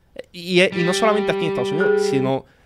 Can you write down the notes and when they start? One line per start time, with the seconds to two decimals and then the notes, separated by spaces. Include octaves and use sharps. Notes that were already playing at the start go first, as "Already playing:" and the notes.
0.72 G3
1.80 G#4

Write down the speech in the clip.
Y, no solamente aquí en Estados Unidos, sino,